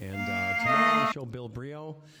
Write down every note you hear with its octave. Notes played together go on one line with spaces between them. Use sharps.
A#3 F5
A3 D#5